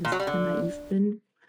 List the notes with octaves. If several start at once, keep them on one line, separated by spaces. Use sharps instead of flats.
A#2
F#3
G3
D3